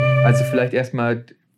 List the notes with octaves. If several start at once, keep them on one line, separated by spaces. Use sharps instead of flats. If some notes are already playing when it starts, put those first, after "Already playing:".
Already playing: C3 D5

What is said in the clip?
Also vielleicht erstmal,